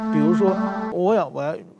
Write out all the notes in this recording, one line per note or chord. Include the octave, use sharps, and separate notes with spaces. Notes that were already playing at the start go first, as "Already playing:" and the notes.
Already playing: A3
G3
A3
G3
A3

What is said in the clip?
比如说，我要我要